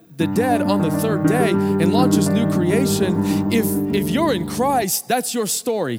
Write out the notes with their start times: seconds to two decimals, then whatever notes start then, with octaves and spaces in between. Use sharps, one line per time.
0.20 G2
0.36 G2
0.50 D4
0.65 G2
0.79 D#3
0.94 D4
1.08 D#3
1.24 D#3
1.39 G3
1.54 G2
1.69 G3
1.83 G2
1.98 D#3
2.13 D#3
2.26 D4
2.42 D#3
2.56 G2
2.71 G3
2.85 G#1
3.01 G#1
3.16 G2
3.30 D#3
3.44 G#1
3.59 G3
3.74 D3
3.90 D2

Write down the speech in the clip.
the dead on the third day and launches new creation. If, if you're in Christ, that's your story.